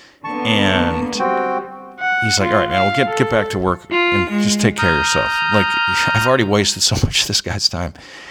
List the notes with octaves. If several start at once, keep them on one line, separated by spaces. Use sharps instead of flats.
D3 A#3 B3 A5 C#6
G3 C4 F#4 G5
F#5
F4
F5
A4
F4
G#3
A#5 D#6 F6 G6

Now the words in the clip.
And he's like, "All right, man, we'll get get back to work and just take care of yourself." Like I've already wasted so much of this guy's time,